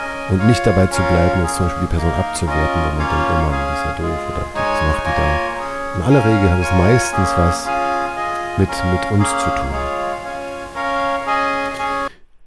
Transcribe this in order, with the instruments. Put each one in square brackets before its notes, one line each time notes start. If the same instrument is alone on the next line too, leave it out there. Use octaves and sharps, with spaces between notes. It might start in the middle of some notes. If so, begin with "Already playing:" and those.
Already playing: [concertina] C#4 A#4 D#5 G#5
F4 C#5 F5
C#4 F4 A#4 C#5 F5
A#3 C#4 G#4
A#3 D#4 A#4 F5
C#4 F4 A#4 D#5
A#3 C#4 F4 C#5 F5
C#4 G#4 F5 G#5
G#3 F4 G#4
G#3 D#4 C#5 G#5
A#3 F4 A#4 C#5 G#5
C#4 G#4 C#5
C#4 A#4 F5 G#5
F4 A#4 C#5 G#5
A#3 C#4 G#4
C#4 F4 G#4 F5 G#5
F4 G#4 D#5 G#5
C#4 A#4 F5
A#3 C#4 G#4 F5
G#3 F4 G#4 C#5 F5
C#4 F4 C#5 F5 G#5
C#4 A#4 C#5 F5
C#4 G#4 D#5 G#5
C#4 G#4 C#5 G#5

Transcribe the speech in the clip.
Und nicht dabei zu bleiben, jetzt zum Beispiel die Person abzuwerten, weil man denkt, oh Mann, die ist ja doof oder die, was macht die da? In aller Regel hat es meistens was mit, mit uns zu tun.